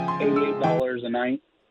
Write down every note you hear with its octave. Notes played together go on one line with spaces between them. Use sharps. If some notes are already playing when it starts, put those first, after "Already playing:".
Already playing: C#3 F3 E5 G5 G#5
C6
G#3
E6
E3 G5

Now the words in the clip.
eighty-eight dollars a night